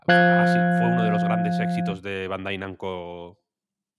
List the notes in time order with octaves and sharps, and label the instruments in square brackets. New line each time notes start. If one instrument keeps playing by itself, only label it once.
[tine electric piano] F3 F5 F#6 G#6